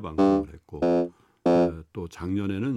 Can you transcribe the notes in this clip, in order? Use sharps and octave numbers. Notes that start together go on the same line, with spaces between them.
G2
F2
F2